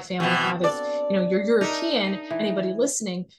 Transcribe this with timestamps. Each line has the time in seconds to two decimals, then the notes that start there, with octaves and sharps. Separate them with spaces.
0.20 B2 E3 B3 C4 F#4
0.64 D4 A4 D5
1.61 D4 D#4 A#4 E5
2.31 E3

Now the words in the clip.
family have, if you know you're European, anybody listening,